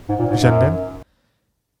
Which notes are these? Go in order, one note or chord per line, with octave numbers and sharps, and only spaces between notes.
G#2
A#2
G#2
F#2